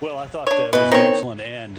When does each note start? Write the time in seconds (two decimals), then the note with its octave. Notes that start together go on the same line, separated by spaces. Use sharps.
0.47 D4 C#5
0.73 B2 E3 B4
0.92 D#3 C4 C#5